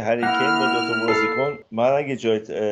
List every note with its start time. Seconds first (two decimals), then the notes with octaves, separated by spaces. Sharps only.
0.23 A#3 E4 F#5 F6
1.08 A4 C7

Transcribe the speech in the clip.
هری کین با دوتا بازیکن من اگه جای